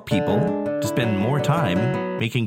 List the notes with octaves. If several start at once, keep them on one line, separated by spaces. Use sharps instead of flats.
D3
G#3
D4
D3
E4
F#3
B3
D3
E4
F#3
B3